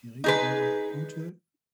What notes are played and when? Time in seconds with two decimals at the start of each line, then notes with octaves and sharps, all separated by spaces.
0.24 D#4 G#4 B4